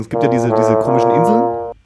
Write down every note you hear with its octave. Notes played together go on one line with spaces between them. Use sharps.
A#2
A2
A#2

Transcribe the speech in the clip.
Es gibt ja diese diese komischen Inseln.